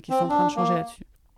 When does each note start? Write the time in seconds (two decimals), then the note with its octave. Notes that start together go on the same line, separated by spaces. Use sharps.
0.10 C4
0.29 D4
0.56 A#3